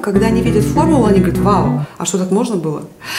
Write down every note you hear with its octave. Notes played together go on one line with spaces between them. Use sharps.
C2 C3 G3
F#3
C2 B2 E3
D3
C2 B2 E3
F#3
E3
C2 B2 F#3
F#3
C2 B2 F#3
F#3
D3 B3